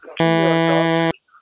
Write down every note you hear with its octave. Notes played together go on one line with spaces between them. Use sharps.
E3